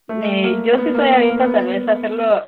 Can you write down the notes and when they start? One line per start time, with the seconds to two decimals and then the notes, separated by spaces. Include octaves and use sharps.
0.09 A3
0.44 A#3
0.78 B3
0.95 A#3
1.12 B3
1.29 A#3
1.46 B3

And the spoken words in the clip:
Eh, yo sí soy abierta tal vez a hacerlo